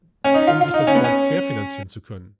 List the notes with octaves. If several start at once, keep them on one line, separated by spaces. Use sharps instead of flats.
C#4
D#4
F4
F4
D#4
C#4
B3
C#4